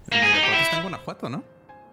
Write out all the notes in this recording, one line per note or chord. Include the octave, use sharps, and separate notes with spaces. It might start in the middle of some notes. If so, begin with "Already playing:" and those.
A#3
G#4
D#4
G4
E4